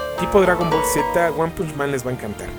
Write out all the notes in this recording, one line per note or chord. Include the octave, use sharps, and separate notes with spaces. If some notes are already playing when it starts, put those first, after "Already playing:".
Already playing: C5 D5
A#2
A3
D5
A#3 B4 C#5
A#3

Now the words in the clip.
tipo Dragon Ball Z, One Punch Man les va a encantar.